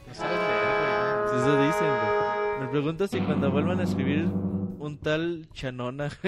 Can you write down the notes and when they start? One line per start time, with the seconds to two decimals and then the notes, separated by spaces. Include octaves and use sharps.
0.19 F3 G#3 E4 G#5
1.41 G#4 A#4
3.13 G2 B2 F3 F#3 B3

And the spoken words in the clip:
No sabes leer, güey, no mames. Eso dicen, güey. Me pregunto si cuando vuelvan a escribir un tal Chanona,